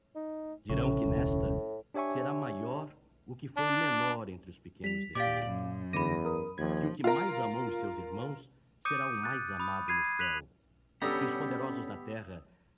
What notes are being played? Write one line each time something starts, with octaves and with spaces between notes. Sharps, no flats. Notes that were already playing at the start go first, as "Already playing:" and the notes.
D#4
A#1 A2 C#3 C#4
E1 C#2
D4 G4 C#5 E5 G#5 C#6
D4
G3 B6 F7
A#2 G4 D5 F5 D6
F#2
E2 D3 B5 D6 A#6 D#7
A#4 D#6
D#2 F3 G#6
F4 A#4
D6 D#6 G6 C#7 D#7
F#6 A6
B5 D#6
B5 G#6 C7 D#7
F#6 B6 D#7 F7 F#7
D3 G3 B3 C#4 G4 A#5 D#6 E6